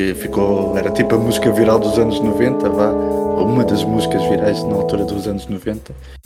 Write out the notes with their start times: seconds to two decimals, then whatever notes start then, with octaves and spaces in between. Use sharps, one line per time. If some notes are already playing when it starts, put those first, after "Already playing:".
0.14 A2 G#3 C4 E4
1.87 D3 G#3 D4
3.61 A2 E3 B3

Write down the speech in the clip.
ficou. Era tipo a música viral dos anos 90, vá. Uma das músicas virais na altura dos anos 90.